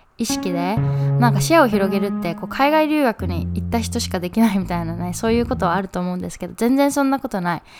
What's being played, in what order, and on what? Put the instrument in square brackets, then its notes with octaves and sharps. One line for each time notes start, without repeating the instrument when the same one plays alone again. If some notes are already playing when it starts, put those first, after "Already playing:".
[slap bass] C#4
C#3
G#3
[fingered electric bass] F2 F3
A1
A#1 D#2
E3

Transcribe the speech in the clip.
意識でなんか視野を広げるってこう海外留学に行った人しかできないみたいなね そういうことはあると思うんですけど全然そんなことない。